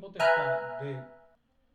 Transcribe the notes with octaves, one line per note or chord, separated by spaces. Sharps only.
B4 E5 G#5 A#5 F6 F#6